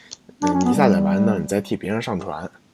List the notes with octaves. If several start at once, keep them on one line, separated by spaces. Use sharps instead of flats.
D4
C#4
B3
G3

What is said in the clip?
嗯，你下载完呢，你再替别人上传，